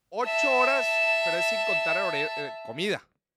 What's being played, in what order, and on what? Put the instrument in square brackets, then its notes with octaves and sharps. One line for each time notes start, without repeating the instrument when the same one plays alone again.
[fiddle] E5 A5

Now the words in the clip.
ocho horas, pero es sin contar eh, comida.